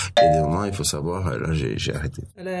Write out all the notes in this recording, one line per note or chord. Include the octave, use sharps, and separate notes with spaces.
D5 F5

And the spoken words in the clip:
il y a des moments, il faut savoir, euh, là j'ai arrêté.